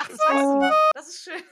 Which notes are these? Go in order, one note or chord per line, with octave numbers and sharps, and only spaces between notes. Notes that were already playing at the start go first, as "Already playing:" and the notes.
D#5
C#4 C#5
F#5
D#5